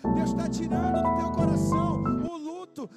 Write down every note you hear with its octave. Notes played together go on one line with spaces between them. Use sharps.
C2 B2 F#3 A3 A5
E2 B2 A3 F#5
F#5
E5
B5
G1 G2 E3 A3
C6
B2 A3 E6